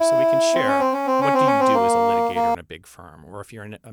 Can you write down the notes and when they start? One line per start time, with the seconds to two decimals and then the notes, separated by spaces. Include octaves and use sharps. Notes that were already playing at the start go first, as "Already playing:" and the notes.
Already playing: E4
0.54 C4
0.67 C#4
0.80 C4
0.93 C#4
1.07 C4
1.21 C#4
1.34 C4
1.47 C#4
1.60 C4
1.74 A#3
2.35 A#3